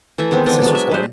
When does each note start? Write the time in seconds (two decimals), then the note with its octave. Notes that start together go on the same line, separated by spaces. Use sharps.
0.18 E3 A3 E5
0.31 D#3 G#3 B3 C4
0.46 D3 E3 B3 D4
0.62 F#3 G#3
0.75 E5
0.91 B4 C5